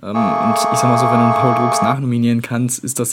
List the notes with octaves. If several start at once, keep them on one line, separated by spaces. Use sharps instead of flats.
A3 A#3 G#4 C#6